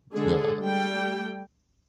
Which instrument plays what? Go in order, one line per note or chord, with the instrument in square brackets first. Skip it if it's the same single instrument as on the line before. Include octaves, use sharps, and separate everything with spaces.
[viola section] D3 G#3 G#4 A4
G3 A3 G5